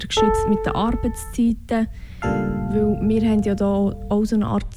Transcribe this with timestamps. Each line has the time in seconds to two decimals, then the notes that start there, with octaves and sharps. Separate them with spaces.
0.17 A4
2.22 C#2 G2 A#2 G3 A4 F5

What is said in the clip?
geschützt mit den Arbeitszeiten, weil wir haben ja da auch so eine Art